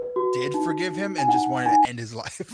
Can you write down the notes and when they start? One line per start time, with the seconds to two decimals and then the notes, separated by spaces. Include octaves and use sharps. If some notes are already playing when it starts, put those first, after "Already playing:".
Already playing: B4
0.16 F#4
0.54 D#4
0.91 D#4
1.18 G#5
1.28 D#4 F#5
1.66 D#4 G#5